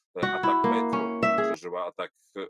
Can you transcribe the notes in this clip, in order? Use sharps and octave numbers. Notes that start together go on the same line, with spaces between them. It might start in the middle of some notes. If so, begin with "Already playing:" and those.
F#4
E4
A#3
C#4
E5
G#4